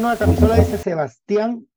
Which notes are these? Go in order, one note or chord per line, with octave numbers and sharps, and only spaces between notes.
F2
E2
F2